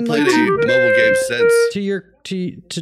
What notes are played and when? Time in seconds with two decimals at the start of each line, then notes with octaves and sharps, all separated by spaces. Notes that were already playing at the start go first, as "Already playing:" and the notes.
0.17 D4
0.26 F#4
0.32 D#4
0.47 G4
0.57 A#4
0.67 C5
1.38 A#4